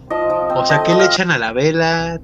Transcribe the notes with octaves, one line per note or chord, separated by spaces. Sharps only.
F3 D#5
F3
C4
A3 D#5
F3 D#5
F5